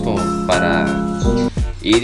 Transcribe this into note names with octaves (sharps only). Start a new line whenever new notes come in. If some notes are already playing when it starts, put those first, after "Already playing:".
Already playing: C#3 F3 G#3
E6
C#3 F3 G#3 F#6
B2 G3 A#3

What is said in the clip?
como para ir